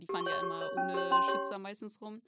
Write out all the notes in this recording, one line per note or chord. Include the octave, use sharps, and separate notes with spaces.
G4
C#6
C#5
C#6
G4
C#5
C#4
G4 C#5
C#4 C6
G4 C#5